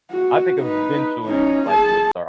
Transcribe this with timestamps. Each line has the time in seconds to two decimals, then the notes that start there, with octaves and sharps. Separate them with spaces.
0.11 F#4
0.59 D#4 B4
1.25 C#4 D#4
1.67 G#4 A5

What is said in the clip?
I think eventually, like he would start.